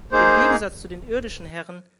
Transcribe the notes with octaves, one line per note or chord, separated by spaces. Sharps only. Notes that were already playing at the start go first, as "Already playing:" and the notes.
A#3 D#4 G#4 C5